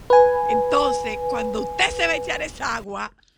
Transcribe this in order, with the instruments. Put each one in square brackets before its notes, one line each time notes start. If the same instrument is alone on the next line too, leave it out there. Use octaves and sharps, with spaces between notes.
[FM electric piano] B4 G#5